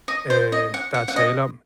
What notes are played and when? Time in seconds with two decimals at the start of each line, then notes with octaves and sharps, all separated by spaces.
0.08 D#5
0.30 C5
0.52 D#5
0.74 F#5
0.94 F#5
1.08 F#5
1.16 D#5